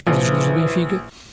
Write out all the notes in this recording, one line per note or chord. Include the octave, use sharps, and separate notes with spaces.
A#1 E3 F3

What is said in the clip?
pés dos jogadores do Benfica